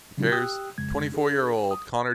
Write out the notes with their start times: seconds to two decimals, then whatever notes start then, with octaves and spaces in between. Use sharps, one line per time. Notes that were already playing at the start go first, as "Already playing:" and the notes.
0.18 C#3 F#3 G#3 D4 E4 F#4
0.32 G4 G5 D#6 E6 F#6
0.78 F2 C#3 G#3 G#6
1.12 D4 G#4 A4
1.71 D#6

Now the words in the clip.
Who cares? 24 year old Connor